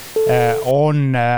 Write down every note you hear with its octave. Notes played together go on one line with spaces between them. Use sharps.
A4